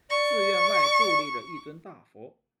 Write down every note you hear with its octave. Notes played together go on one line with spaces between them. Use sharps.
D5 C#6